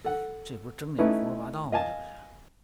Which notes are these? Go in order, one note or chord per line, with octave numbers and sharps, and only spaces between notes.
A4 F#5
A3 C#4 D#4 E4 B4
D#5 F5 G#5 A5